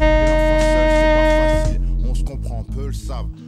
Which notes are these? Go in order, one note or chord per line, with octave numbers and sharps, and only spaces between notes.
F1 D#4